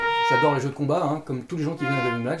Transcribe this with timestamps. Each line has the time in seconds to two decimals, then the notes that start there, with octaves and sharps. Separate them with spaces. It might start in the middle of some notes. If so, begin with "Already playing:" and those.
Already playing: A#4
1.79 F4